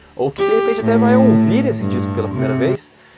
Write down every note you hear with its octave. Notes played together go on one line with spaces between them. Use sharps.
G4
A2
G2
C3